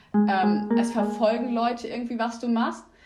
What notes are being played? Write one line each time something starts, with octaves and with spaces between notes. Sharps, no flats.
G#3
G#3
A#3
G#3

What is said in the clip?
ähm, es verfolgen Leute irgendwie, was du machst